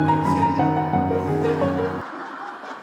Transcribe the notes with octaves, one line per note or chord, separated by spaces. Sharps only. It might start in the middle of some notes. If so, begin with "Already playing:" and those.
Already playing: F#2 D#3 G#5 F#6
A#5
F#2 B5
A#5
D#3 F#5
F#5
F#2 F#5
A#4
D#3 G#4
A#4
F#2 C#5
A#4